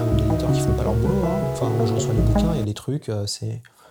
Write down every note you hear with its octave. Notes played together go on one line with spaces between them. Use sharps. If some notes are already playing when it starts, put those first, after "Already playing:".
Already playing: D#4 E4 F#4
C#2
E3 D#4
C#3 F#4
C#2 F#4
C#2 A#4
C#2 B4
E3 E5
C#2 G#4
C#3 F#4
A#3 F#4
C#3 F#4
A#1 D#4
G#3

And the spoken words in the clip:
un nombre d'éditeurs qui font pas leur boulot. Hein. Enfin, moi, je reçois les bouquins, il y a des trucs, c'est,